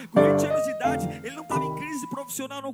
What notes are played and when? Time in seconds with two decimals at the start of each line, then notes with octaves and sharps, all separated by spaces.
0.16 G1 G2 D3 D5
0.50 D#5
0.84 F1 F2 D3 F5
1.51 C2 C3 D#3 B5